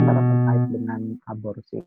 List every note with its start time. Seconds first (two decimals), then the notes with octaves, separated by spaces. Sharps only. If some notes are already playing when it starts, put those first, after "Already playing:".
Already playing: B2 E3 A3 D4 G4